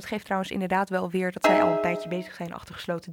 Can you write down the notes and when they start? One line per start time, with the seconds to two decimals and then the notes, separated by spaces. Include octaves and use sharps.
1.44 D#4 G#4 E5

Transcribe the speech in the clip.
Dat geeft trouwens inderdaad wel weer dat zij al een tijdje bezig zijn achter gesloten